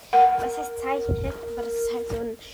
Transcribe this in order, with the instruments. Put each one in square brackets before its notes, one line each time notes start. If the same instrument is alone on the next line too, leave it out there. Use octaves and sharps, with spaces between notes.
[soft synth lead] A#4 [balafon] F#5